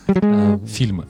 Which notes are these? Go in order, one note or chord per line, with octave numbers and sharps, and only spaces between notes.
G3
F#3
G#3